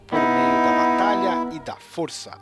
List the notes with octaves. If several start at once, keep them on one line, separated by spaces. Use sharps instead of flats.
B3 D#4 E4